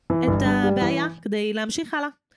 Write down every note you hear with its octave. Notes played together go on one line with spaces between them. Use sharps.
E3
G1
G2
G3
E3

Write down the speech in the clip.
את הבעיה כדי להמשיך הלאה.